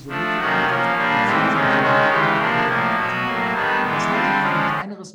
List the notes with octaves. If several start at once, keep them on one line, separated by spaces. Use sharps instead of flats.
F3 A3 D4
C3 D#3 F#3 A#3 C#4 F#4
F3 A#3 C#4
A#2 G3 A#3 D4
A2 E3 G#3 C4 G4
C3 D#3 G#3 C#4
D#3 G#3 C#4 F#4
C#3 E3 G#3 G4
C3 F3 A#3 D4
A2 F3 A#3
B2 F#3 B3 F#4
A2 F#3 A#3
D#3 G3 B3 D4
E3 G#3 B3
D3 G3 C4 F4
D3 F3 G#3 C#4